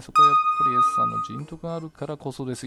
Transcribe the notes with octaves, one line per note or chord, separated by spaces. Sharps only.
D#6